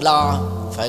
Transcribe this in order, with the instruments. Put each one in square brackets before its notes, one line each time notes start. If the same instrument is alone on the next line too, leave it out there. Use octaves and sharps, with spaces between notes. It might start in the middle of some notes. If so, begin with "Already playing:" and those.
Already playing: [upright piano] F3
[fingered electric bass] F#2 [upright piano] A3
[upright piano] A2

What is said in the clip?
lo, phải